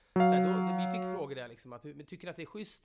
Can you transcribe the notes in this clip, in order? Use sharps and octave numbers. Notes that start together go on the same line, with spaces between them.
F#3 F5